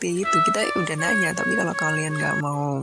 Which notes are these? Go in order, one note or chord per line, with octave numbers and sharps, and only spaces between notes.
E5
D5
C#5
C#5
C#5
C#5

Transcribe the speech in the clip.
kayak gitu. Kita udah nanya tapi kalau kalian nggak mau